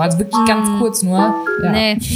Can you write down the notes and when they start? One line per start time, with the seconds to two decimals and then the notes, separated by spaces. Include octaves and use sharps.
0.06 C#5
0.33 A5 A#5 C#6 D6 E6
1.17 E4 B4 A5 D6 A6
1.46 F#4 G#4 F6 G#6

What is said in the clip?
Also wirklich mm. ganz kurz nur. Ja. Nee,